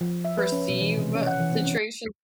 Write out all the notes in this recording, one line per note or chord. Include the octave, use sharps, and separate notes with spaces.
F3
E5
B4
C#4
B2
E3
C3
C#4
F#5
E3
C4
C#4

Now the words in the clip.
perceive situations?